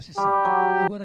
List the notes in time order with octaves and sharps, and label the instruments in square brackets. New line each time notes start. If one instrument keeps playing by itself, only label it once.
[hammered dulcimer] G3 [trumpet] G4
[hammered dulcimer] F#3